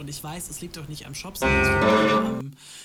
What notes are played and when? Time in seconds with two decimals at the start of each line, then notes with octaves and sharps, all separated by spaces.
1.42 C#2 F#2 C3
1.81 G#2 G3 A3